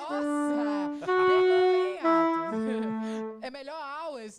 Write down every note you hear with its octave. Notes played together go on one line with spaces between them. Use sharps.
D4
F#4
E4
A3